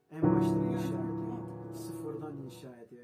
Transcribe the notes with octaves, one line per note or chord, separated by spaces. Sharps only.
E2 A#2 D3 E3 F#3